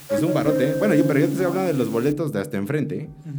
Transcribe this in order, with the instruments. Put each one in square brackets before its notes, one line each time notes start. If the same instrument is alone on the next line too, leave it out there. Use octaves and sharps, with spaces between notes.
[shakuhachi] C#5
[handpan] D#4
[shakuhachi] C#5
[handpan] C#4 [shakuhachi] C5
[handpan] C#4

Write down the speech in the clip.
Es un barote, ¿eh? Bueno, yo, pero yo te estoy hablando de los boletos de hasta enfrente, ¿eh?